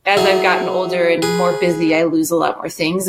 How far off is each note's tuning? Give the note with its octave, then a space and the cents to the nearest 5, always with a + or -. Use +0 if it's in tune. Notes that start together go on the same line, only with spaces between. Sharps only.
F#3 +15 E4 +0 G#4 +25
G#4 +0 B4 -15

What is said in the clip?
As I've gotten older and more busy, I lose a lot more things.